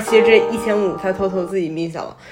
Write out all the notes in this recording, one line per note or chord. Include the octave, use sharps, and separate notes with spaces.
D#3 G3 G#4 A5